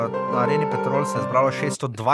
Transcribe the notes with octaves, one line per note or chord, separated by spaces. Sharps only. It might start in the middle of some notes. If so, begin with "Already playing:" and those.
Already playing: C3 G3 G4 A4 A#4
C5
G3 A#4
A4
G3 A#4
C5
C3 D5
G3